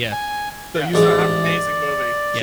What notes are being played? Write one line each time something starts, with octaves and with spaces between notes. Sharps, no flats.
G#5
A1 G#2 G#3 D5